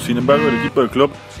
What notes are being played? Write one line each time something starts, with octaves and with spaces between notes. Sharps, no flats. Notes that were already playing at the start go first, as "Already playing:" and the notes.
Already playing: F2 C3 E3 A#3
F2 A#3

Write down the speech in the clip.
Sin embargo, el equipo del club,